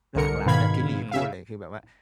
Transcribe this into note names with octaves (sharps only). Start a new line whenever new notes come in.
C2 D3 A#4 C#7
G#2 B2 D#3 F5 B5 G#6
C#3 E5 F5